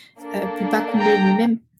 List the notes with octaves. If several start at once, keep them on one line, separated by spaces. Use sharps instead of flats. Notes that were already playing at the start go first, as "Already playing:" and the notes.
A#3 D4 A4
G5 A#5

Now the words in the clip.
euh, peut pas combler lui-même.